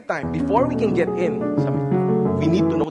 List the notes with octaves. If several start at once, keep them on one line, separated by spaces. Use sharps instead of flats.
E2
C#4
B2
A3
F#3
G#4
A3
D4
C#3
C#3
F#3
A3
F#2
E4
E3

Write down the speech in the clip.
time, before we can get in, we need to know